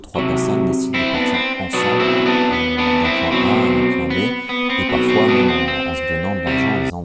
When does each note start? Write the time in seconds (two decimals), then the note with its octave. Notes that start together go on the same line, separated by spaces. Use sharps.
0.15 C3 F#3
0.94 C4 E4
1.14 B3 D4
1.34 C4
1.73 B2 F#3 B3 D4
2.00 C4 E4
2.26 B3 D4
2.52 B3
2.78 B3 D4
3.05 C4 E4
3.31 B2 F#3 C4
4.10 B3
4.49 B3
4.70 C4
4.89 B2 F#3 B3
5.09 C4
5.28 B3 D4
5.48 C4
5.68 C4
6.47 C3 G3